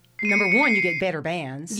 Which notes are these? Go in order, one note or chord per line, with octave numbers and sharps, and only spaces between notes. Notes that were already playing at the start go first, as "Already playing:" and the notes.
C7
D#7
C#7
D#7
C#7
C7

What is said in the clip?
Number one, you get better bands.